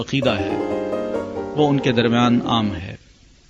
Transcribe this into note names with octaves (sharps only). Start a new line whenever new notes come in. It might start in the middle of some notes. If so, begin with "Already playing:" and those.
C#5
G2 C5 D#5
D#4 G4
G2 F4 G#4
G#4 C5
G3 C5 D#5
A#3 C5 D#5
G2 A#4 C#5
G2 G4 A#4
G3 G#4 C5
A#3 G4 A#4
C3 D#4 G4
C3 C#4 F4
G3 C4 D#4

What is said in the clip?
عقیدہ ہے، وہ ان کے درمیان عام ہے۔